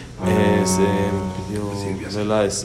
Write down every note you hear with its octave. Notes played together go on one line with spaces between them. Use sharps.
F#2 F#3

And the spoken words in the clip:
אה, אה,